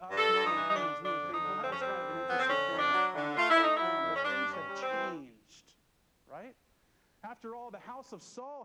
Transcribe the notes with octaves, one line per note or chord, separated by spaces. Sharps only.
G2
A4
G2
D#4
E3
D#4
D3 D4
D3
D4
F2
D#4
D3
F2 C4
C#4
G3 C4
F2
F2 B3
C4
D3 C#4
F2
D4
F#3
D3
A3 F4
E4
A3 D#4
F#3 E4
F2
C#4
G2 D4
G2
C#4
G3
C4
E3